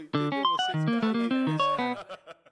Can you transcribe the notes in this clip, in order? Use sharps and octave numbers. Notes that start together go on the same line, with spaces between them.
D3
C#4
C6
F#5
D#3
A#3
A3
A#3
C4
D#3
C#5
B3